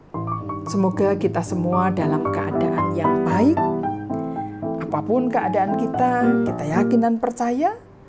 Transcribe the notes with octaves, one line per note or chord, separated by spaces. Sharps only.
A1 C6
D6
C#6
G2 D#3
C#6
A1 C#6
G2 D#3
A1
G2 D#3
G2 D6
E3 G3 B3
G2 C#6
E3 G3 B3
G2 C6
E3 G3 B3 B5
G2 A#5
E3 G3 B3 A5
G#2 G5
E3 A3 C4
G#2 G5
E3 A3 C4
G#2
E3 A3 C4
G#2 G#5
E3 A3 C4 G5
A#1 F#5
A#2 G3 A#3
A#1
A#2 G3 A#3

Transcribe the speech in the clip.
semoga kita semua dalam keadaan yang baik. Apa pun keadaan kita, kita yakin dan percaya